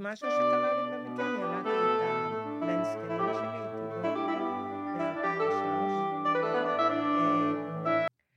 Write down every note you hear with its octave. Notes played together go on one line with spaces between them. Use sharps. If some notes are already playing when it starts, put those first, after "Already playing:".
B3 D4 D5
B2
D4
B2
D4
B2
B3 D4 B4
D4
G4
B3
A3 B3 A4
B2
B2
A2
A3
D4
A3 E4
A2
A3
A2 E4
G4
A2 E4
A2
A3
A2
A3
D4 E4
G4
G3
E4
B3 G4
G2
D4
G3
D4 E4
D4
G4
D4
A4
G2 G4
G2
G3
E3
D4
E3 D5
B4
A3 D4 A4
B3 B4
A3
D4 D5
A2 E4 E5
E3 D4 D5
E3
A2
A3
E3
A2
D4 E4 E5